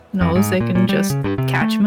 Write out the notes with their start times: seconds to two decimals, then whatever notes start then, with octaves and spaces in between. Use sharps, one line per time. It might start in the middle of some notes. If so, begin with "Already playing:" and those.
0.21 F2
0.35 G#2
0.60 A#2
0.75 A#2
0.89 G3
1.10 C#3
1.24 G2
1.38 C3
1.61 A3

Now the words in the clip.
knows they can just catch him